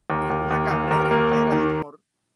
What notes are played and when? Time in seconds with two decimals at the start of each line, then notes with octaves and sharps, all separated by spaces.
0.10 D#2
0.30 D#2
0.51 D#2
0.71 D#2
0.91 D#2 A#4
1.11 A#3
1.31 D#2
1.52 D#3